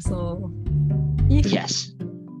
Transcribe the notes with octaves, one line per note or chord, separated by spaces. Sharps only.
G#2
D2
F#1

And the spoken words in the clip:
So if Yes.